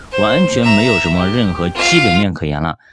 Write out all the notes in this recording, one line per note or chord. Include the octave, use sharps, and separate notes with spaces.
C5
E5 A#5
G4
F4 F5